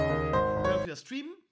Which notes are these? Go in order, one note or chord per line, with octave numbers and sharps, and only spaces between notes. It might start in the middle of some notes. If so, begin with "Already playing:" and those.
Already playing: D#2 C#3 D#5
D#2
G#1 C5
G#1
C#5